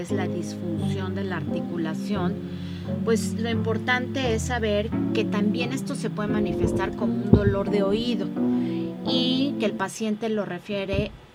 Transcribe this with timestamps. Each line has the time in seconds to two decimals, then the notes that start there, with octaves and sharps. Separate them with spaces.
0.09 G#2 D#3 G#3 C4
0.78 G2 D3 G3
1.47 A#2 G3 C4
2.15 F#2 C#3 F3
2.85 G2 D3 F#3 A3
3.53 G#2 F3 A3
4.23 E2 C3 E3
4.92 A2 F#3 A3 C#4 E4
5.60 C#3 E3 G3
6.29 D#3 G#3 C4 F4
6.98 B2 F#3 A#3
7.67 D#3 F#3 A#3 D4
8.36 B2 F#3 B3 E4
9.05 A#2 F3 A3 C4 E4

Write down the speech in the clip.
es la disfunción de la articulación, pues lo importante es saber que también esto se puede manifestar como un dolor de oído y que el paciente lo refiere